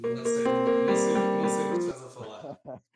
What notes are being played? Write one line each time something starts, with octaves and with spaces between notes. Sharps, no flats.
A#3
A#3
C4
A#3
G3
G3
G3
F3